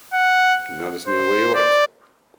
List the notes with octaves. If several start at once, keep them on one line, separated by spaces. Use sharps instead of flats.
F#5
C5
D5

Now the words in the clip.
Не надо с ним воевать.